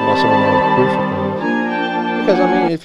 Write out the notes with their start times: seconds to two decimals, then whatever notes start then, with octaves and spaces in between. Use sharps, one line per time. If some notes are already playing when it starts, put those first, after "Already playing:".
Already playing: D#3 G3 C4 A5 B5
1.40 F3 A#3 D4 G#5 A#5
1.71 G5 A5
2.02 G5 A5
2.33 F#5 G#5